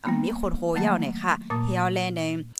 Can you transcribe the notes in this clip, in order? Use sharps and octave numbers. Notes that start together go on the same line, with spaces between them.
G3 A#3 B3
D#3 F#3 A3 A#3
A#2 A#3 A5 D#6 A6